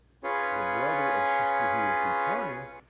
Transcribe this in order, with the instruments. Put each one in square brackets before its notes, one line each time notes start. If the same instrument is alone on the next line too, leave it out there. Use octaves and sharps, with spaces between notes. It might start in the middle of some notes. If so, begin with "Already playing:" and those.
[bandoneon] C#4 F4 G#4 B4 C#5